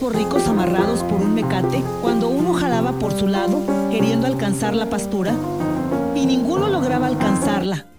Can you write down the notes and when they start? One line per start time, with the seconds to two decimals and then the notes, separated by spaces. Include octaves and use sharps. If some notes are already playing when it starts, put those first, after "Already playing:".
0.14 F2 G#4
0.36 G4
0.46 F2
0.51 D#4
0.57 F4
0.78 F2 G4
1.00 F4
1.11 F3
1.21 D#4
1.42 C3 F4
1.64 G4
1.75 F2
1.85 G#4
2.07 F3 G4
2.39 F3
2.71 C3
3.03 G3
3.35 G3 F4
3.68 G3 C#4
3.99 C3 C#4
4.31 C3
4.64 A#3
4.96 G3
5.27 G1 D#4
5.44 F4
5.60 F2 D#4
5.76 C4
5.91 A#3 C#4
6.24 F2
6.56 G1
6.88 D#3
7.20 F2 C4
7.42 C#4